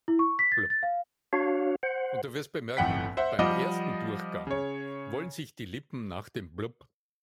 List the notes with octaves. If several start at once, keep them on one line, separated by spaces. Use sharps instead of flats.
E4
C#6
B6
A6
A6
F5
D4 F#4 C#5 F5
C5 F#5
G1 F2 A2 F#5 G5 B6
C5 E5 F#5
F3 G3 D#5 F#5 D6 G7
C#3 C#5